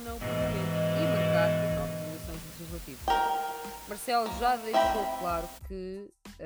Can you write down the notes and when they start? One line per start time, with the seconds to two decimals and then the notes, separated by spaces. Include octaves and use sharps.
0.20 G#2 B2 E3
3.08 A#4 G5
4.26 A#3
4.73 C4 E5 G5 A#5 B5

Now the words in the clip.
não o Parlamento e marcar as novas eleições legislativas. Marcelo já deixou claro que